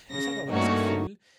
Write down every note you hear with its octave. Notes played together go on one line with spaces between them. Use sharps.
C#3 A#6
G2 A3 A#3 C#4 D#4 F#4